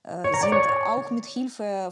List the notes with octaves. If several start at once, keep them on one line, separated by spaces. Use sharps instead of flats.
C#5
A#5
D5
C#5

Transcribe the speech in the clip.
sind auch mit Hilfe